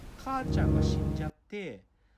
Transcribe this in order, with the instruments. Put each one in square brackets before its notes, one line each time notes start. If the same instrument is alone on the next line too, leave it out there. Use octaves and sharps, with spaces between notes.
[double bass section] C#2 F#2 D#3